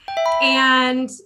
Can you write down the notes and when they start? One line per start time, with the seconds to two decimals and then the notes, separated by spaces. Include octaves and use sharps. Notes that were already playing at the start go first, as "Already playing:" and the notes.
0.08 G5
0.17 E5
0.26 B5